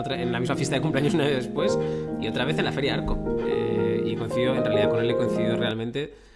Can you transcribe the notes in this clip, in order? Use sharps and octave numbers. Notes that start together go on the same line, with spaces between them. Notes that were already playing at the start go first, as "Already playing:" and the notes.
Already playing: F5
F2
C3 D#3
A#2
G#3
C5
D#2 A#4
D#3 A#3
D#2
D#3 G#3
A#2 A#4
A#4
G#4
F3 G#3
A#4
D#2
C5
D#3 A#3
D#5
G#4
A#2 A#4
C5
F3 G#3
D#5
D#5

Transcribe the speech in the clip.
otra, en la misma fiesta de cumpleaños una vez después, y otra vez en la Feria Arco. Eh, y coincido, en realidad con él he coincidido realmente